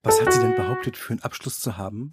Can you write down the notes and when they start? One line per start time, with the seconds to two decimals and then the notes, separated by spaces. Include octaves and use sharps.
0.08 A4
0.27 F#4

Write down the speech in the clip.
Was hat sie denn behauptet, für einen Abschluss zu haben?